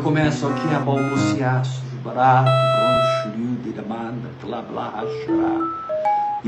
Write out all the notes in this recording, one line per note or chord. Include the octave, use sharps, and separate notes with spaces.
B2
C4 F#4
F5 D#6
G#2 D#3
E5
A4
E4
E6
D#5
G#5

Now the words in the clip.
começo aqui a balbuciar barato, demanda, blá blá, chorar. E